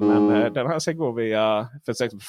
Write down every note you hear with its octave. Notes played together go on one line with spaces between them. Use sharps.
G#2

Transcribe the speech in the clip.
Men eh, den här ska gå via försäkrings...